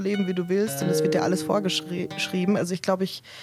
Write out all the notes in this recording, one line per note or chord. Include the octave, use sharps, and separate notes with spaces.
F#5
C#3
D#3
G3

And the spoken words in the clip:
leben, wie du willst und es wird dir alles vorgeschrieben. Also ich glaube, ich